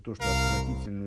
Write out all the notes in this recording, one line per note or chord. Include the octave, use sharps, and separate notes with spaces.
C2 A#4 F5